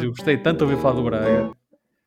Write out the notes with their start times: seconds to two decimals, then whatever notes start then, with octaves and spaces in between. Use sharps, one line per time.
0.19 G3
0.48 D#2
0.65 E4 G#4
1.22 E2 A3 C#5